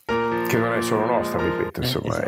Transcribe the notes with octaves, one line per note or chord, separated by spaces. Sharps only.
A#2 A#4 A#5
F3
F3
A#2
F3
G#3
F3 A#4 A#5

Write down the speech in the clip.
che non è solo nostra, ripeto, eh, insomma, esatto.